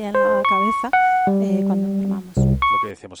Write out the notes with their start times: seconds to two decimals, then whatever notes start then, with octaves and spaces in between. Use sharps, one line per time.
0.15 C5
0.45 C#6
0.93 F#5
1.27 G3
2.37 C2
2.62 C#6